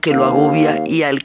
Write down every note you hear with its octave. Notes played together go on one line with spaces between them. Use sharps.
D#2 F5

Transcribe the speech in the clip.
que lo agobia y al